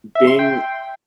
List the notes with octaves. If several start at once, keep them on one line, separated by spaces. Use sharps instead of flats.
E5
C6
G5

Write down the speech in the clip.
being